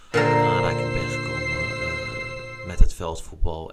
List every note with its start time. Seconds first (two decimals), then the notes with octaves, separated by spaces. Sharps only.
0.14 A#2 D3 A#4 C5 E6 C7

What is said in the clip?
in aanraking ben gekomen met het veldvoetbal.